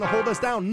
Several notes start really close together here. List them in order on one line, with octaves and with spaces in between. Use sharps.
C#4 F3 G4